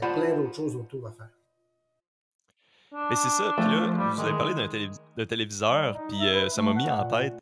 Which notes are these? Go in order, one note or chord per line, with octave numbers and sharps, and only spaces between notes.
F4 C5 D5 F#5 A5 B5
D4
F3 A3
G3
D#3 G#3
G3
D#4
E5
B4
A3
F#5
A#2